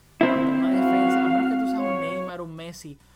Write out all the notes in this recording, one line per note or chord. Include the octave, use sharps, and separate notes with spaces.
C4 E4
F#4 F5
C#5